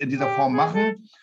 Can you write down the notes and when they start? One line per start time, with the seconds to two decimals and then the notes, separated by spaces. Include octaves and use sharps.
0.17 G4
0.51 G#4
0.73 A4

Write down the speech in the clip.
in dieser Form machen